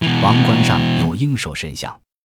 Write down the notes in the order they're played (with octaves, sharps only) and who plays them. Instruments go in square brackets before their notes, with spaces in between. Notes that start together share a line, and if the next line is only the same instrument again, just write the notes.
[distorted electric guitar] B2 E3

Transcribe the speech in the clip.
王冠上有鹰首神像。